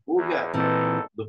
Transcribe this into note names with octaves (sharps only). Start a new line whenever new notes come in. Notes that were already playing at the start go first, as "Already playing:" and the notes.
E2
G#1 A#2 E3 C4 D#4 A4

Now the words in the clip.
fuga do